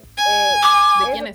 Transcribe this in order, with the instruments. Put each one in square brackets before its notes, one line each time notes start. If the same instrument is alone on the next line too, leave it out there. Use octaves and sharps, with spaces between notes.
[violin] G#5
[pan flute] D6